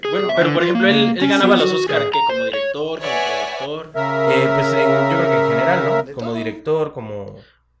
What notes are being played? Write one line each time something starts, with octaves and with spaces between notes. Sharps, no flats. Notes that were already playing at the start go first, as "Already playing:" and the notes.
G#4
E5
D3
F4
A#3
C#4
B3
F#4
G#4
A#5
C5
C#5
B4 C#5 D5 E5 F#5 G#5
C#3 A#4 E5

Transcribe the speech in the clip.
Bueno, Cabrón. pero por ejemplo, él, él 26 ganaba los Oscar. Oscar que como director, como productor. Eh, pues en- yo creo que en general, ¿no? De como todo. director, como...